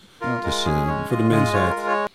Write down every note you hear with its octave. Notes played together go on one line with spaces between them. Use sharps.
F4 A#4
G#3 A#4
C#4 G#4
G#3 C#5
F4 D#5
G#3 D#5
F4 C#5
A#4
G#3
C#5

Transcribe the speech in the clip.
Ja. Dus eh, Voor de mensheid.